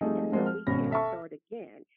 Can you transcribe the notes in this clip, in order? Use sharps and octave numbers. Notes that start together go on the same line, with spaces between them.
F3 G3 A3 C4 D#4 G#4
F3 G#3 C4 F#4 A#4
F6
G#1 B2 C#4 B5 A#6
A4 E5 A5 C#6